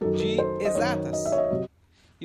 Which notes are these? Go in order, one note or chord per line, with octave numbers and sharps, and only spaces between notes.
F#2 D#3 F#3 A4
A4
C5
D#5
F#2 D#3 F#3 C#5
D#5
E5
C#5
D#5
C3 F#3